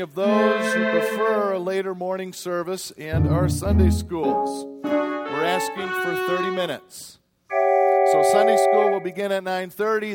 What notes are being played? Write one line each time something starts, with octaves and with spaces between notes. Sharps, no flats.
A3 C5
F2 A#2 D3 D#3
E2 G#3
C#4 G#4
D4 F#4 G#4
C#4 A4
F#4
G4 C#5 E5 F#5 G5